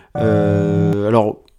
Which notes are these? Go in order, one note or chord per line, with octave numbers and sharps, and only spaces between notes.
G2 E3 D5 F#5
E3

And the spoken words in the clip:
alors,